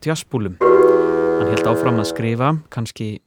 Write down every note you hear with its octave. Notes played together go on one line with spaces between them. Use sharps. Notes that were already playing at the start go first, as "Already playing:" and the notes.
E2 F#4 G4 B4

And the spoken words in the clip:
jazzbúlum. Hann held áfram að skrifa, kannski